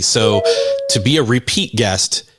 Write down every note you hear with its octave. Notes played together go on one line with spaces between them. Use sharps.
A#4
E5
A#4
C#5
C#5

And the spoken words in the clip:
So to be a repeat guest,